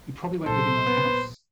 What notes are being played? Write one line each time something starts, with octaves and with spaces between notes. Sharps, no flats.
A#2 F#3 A4 C5
B3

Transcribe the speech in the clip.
You probably won't live in your own house.